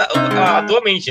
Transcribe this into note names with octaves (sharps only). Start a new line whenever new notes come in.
C3 D#4
G#3
G#3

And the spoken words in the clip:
atualmente.